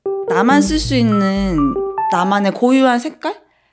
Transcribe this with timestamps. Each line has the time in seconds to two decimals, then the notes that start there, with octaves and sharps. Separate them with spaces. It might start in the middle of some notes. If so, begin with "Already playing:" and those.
0.06 G4
0.28 A#4
0.51 G3
0.67 G#1
0.85 A#2
1.12 E6
1.37 G1
1.58 D6
1.76 G4
1.98 A5
2.13 G#5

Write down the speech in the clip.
나만 쓸 수 있는 나만의 고유한 색깔?